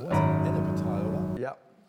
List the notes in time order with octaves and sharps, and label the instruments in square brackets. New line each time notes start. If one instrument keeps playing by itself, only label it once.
[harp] G#1 F#2 C#4 A#5 B5 D7